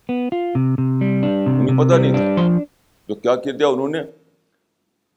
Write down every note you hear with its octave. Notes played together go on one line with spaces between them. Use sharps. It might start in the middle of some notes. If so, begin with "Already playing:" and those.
B3
F4
C3
C3
G3
D4
C3
C3
G3
D4
F3 C5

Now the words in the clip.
انہیں پتہ نہیں تھا۔ تو کیا کیا دیا انہوں نے؟